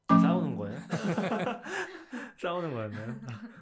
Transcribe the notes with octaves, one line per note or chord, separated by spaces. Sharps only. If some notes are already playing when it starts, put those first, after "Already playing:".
F3 A3 C#4 D6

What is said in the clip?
아, 싸우는 거예요? 싸우는 거였나요?